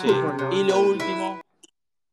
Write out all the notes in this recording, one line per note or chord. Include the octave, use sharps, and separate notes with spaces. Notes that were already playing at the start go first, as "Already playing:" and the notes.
Already playing: F#3
C3
C3
B4
E4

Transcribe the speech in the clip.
y lo último,